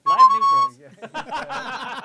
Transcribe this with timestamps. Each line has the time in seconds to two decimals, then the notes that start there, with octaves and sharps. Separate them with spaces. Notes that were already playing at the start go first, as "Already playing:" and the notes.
0.06 C#6
0.18 C6
0.29 C#6
0.40 C#6